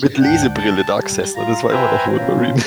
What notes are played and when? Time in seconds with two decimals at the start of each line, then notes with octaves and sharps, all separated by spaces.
0.21 D2 G#2 D4 F#5 G5
0.56 A5
1.00 G3
1.36 F4 A#5
1.71 B4 C5 E5 G5 G#5 A#5
2.18 B2 C#4 F4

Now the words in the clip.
Mit, mit Lesebrille da gesessen das war immer noch Wolverine.